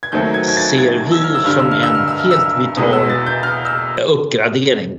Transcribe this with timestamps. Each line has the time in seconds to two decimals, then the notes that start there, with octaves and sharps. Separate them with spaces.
0.03 G#6
0.12 D#2 D#3 F#3 A3 C4 G6
0.34 G#6
0.48 G#6
0.57 A6
0.78 G#6
1.12 E6
1.24 F6
1.35 E6
1.44 G2 D3 G3 F6
1.60 E6
1.71 F6
1.83 E6
1.95 F6
2.08 E6
2.19 F6
2.31 E6
2.77 E2 B2 G#3 B3 D#6
2.93 E6
3.10 A6
3.27 G6
3.43 F6
3.65 E6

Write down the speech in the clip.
ser vi som en helt vital uppgradering.